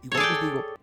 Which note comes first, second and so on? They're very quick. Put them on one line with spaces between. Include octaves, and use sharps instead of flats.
C#5 A4 G#4 D5 G5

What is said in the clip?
Igual que os digo